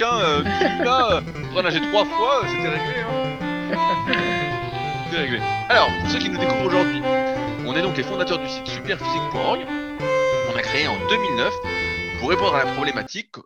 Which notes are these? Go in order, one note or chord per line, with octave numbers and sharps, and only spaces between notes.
F3
E3
F2
F2 G4
E2
D3
E3
D3
C3
D4
E4
C3 F4
E3
D3 A4
D3
E3
D3 C4
D3
F3 D4
E4
G3 F4
F3
F3
D3
B2
B2
B2 G4
D3
C3
E3
F3
B2
A2 G4
G2 A4
F2
E2
F2 D4
A2 C4
B2
C3
D4
C4
B2 D4
A2
D3
C4
D3
C4
B2
C3
C3 E4
D3
C3 C4
D4
D3 C5
C3
B2
A2
A2 A4
G2
F2 B4
F2 A4
E2
F2
E2
F2 B4
A2
C3
G4